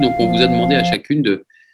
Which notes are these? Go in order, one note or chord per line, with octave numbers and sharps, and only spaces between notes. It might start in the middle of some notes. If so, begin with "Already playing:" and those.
Already playing: F5
F#3
F3